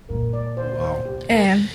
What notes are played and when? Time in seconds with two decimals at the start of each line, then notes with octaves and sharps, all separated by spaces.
0.09 A#2 A#4
0.33 D5
0.57 C5
0.81 C5
1.05 G4
1.30 A#4